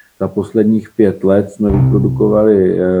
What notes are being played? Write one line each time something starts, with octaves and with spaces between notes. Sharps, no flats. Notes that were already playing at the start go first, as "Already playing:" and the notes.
C2 C3